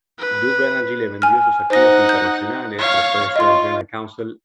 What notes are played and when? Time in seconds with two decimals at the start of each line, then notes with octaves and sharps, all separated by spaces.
0.20 B4
1.22 G#5 F6
1.70 D#4 C5 F#5 A#6
2.09 G6
2.78 C#5 F5
3.36 F4 D#5 C6